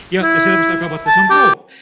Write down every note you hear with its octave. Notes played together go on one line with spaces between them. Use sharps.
E4
A5
G4